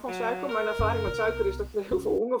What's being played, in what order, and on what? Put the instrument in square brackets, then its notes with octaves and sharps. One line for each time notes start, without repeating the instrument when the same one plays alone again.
[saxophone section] F#3
A#4
[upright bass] F#2 C#3
C2 B3
C#2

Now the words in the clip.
van suiker. Mijn ervaring met suiker is dat je er heel veel honger